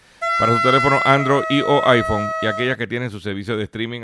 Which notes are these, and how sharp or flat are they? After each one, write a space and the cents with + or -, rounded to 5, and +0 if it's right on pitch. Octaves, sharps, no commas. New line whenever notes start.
E5 +45
E5 -45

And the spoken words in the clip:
para su teléfono Android y o iPhone y aquellas que tienen su servicio de streaming